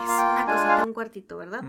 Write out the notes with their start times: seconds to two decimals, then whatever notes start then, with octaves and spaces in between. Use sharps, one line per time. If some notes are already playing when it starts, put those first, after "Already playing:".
Already playing: A#3 F4
0.08 F5
0.18 G5
0.47 G#3 D4 F4 G#5
0.69 F5